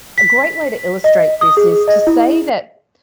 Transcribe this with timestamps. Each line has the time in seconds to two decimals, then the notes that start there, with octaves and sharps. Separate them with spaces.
0.18 B6
1.04 D#5
1.41 D#6
1.57 G#4
1.88 D#5
2.07 E4